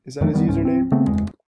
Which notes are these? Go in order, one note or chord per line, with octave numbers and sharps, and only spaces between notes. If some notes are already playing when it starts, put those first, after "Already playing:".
F2 D#3 F#3 A3
D#3 G3 A#3 B3
C#2 G#2 C#4
C4
C#3 A3 B3 C4
F#1 E2 G#3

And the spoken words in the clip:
Is that his username?